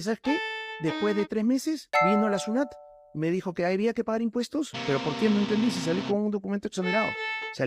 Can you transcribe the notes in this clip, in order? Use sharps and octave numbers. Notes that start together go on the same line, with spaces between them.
A4
D#4
D5 F#5 A5 E6 C7
C3 A#3
A4
A4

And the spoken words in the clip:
¿sabes qué? Después de tres meses vino la SUNAT, me dijo que había que pagar impuestos, pero ¿por qué? No entendí si salí con un documento exonerado. O sea,